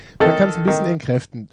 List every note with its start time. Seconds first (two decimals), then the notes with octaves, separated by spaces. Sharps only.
0.20 D#3 A4
0.67 D#3